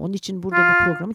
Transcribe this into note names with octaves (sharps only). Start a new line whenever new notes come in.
F4